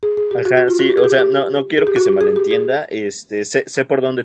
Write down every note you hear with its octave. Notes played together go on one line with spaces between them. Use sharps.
G#4
G#4
G4
F#4
F#4
F4
F#4
G4
G#4
G4
G4
G#4
G4
F#4
G4
G#4
G4
G#4